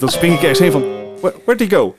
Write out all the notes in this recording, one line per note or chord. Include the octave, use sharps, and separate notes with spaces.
E3 C5 D5
C#3 C#5 D#5
G3
G#2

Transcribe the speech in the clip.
Dan spring ik ergens heen van... "Where- Where'd he go?